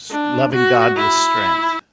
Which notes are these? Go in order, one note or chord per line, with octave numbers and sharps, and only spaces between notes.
D4
F#4
E4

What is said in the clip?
loving God with strength.